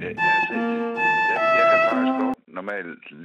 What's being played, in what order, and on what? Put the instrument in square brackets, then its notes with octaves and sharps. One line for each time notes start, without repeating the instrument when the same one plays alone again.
[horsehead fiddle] A5
A#3
A5
E5
C4